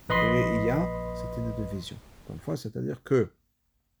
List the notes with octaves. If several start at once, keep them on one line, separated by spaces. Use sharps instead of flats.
A#1 B4 D#5 B5 C6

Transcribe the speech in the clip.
Re'ia, cette idée de vision. Encore une fois, c'est-à-dire que